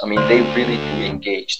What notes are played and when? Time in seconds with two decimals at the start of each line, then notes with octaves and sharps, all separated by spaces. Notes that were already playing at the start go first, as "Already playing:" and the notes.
0.17 D2 C5 D5 C6